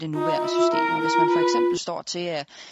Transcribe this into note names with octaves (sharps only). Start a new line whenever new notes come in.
D#4 F4
E4
E4 A#4
E4 A#4
F4
B4